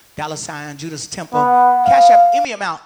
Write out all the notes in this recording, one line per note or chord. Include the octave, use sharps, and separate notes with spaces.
B3
F5